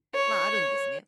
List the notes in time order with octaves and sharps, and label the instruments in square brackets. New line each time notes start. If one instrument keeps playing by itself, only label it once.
[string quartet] C#5